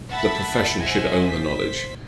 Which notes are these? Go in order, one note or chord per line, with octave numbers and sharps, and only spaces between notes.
E5 F#5 A5 B5 A6 B6
C5 D#5 E5 F#5 G#5
C5 B6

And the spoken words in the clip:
the profession should own the knowledge.